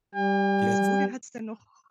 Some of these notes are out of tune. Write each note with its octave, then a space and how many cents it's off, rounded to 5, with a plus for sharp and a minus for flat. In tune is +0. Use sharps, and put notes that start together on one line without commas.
G3 +0 G5 +45